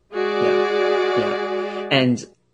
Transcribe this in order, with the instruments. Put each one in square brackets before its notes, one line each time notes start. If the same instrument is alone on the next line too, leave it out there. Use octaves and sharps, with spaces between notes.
[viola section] G#3 F#4 G#4 D5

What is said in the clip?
Yeah. Yeah. And